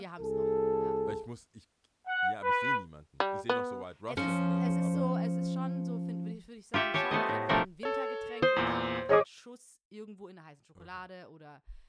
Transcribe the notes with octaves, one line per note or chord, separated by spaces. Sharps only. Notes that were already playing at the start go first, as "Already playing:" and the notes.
C2 G#4 A4
F#5
B4
G3
B3
F3 C#4 C5
F4 G4 E5 F#5
G4 C#5 G#5 A5
A3 B3 C5 D#5
A2
B2 F3 A3 D4 A#4 G5
A4 C#5
C5 D#6
E2 A#2
G#4 C#5 D#5 D6